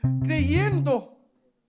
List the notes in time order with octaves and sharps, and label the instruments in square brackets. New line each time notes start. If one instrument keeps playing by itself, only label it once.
[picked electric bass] C3 C4
C3
F2
C#3
C#3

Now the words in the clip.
creyendo